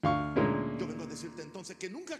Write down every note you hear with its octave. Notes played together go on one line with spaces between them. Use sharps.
D2 F5 C#6
D2 A#2 G#3 A#3 C#4